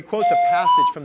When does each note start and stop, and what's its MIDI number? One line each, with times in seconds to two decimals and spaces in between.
0.21 0.64 77
0.64 0.87 83